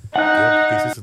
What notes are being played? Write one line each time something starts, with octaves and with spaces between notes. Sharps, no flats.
D#4 F#5 F#6